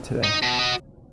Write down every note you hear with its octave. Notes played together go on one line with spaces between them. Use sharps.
D#4
B2
F#4 D#5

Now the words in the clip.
today.